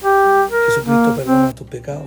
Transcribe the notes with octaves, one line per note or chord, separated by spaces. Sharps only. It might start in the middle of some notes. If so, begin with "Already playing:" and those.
G4
A#4
A#3
C4